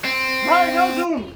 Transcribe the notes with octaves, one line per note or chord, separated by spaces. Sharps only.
C4